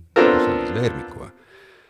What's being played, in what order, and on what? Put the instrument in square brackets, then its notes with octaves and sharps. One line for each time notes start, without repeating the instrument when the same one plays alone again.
[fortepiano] B3 C4 D4 F4 A4 A#4